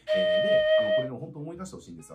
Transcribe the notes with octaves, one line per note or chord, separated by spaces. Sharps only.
D#5